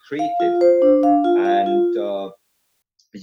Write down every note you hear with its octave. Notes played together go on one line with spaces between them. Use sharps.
F5
F4
C5
D4
F5
F4
F5
F4